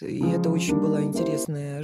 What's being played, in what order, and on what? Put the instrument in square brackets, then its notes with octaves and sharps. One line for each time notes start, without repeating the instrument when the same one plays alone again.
[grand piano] C#3 F3 G#3
D#3 G3 A#3 D4 G4
A#3 C#4 E4 G4 C5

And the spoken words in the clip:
И это очень была интересная